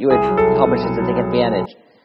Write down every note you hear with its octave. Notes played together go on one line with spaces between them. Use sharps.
C2 G#4
F#3
A4
C2
B2
C2
F#3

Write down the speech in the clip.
you would help us just to take advantage